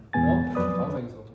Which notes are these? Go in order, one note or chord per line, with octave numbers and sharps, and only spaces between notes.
E2 A#2 G#3 B3 G#5 A6
F2 F#3 B4 D5 D#6